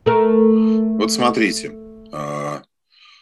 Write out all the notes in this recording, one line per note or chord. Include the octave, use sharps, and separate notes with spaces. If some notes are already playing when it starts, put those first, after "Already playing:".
A3 A#4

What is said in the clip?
Вот смотрите, а,